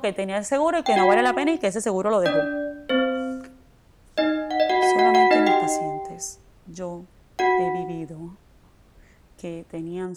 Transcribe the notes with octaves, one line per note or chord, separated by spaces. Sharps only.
G5
F#4 F#5
D4 D5
C4 C5
D#4 D#5
F#5
D#5
F#4 F#5
F#4 F#5
F#4 F#5
F#4 F#5
D#4 D#5
G4 G5
F#4 F#5